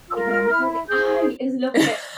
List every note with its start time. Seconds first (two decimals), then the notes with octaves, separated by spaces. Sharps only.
0.09 F4 E6
0.13 A#4
0.29 F6
0.48 E4 F6
0.87 G#4 C5 G6